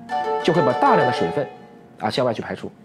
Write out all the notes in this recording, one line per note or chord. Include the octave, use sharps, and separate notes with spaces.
D5 F#5 A5
A4
D5 F#5 A5
A4
D5 F#5 A5
A4
D5 F#5 A5
G#4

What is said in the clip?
就会把大量的水分，啊向外去排出。